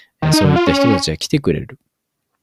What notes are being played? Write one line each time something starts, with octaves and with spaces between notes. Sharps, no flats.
D#3
D#4
D3
F4
C#4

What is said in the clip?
そういった人たちが来てくれる。